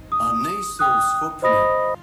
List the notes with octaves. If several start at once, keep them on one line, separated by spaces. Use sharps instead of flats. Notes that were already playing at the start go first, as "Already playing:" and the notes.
D#6
G5 D#6 F#6
C5 D#5 B5 D#6 A#6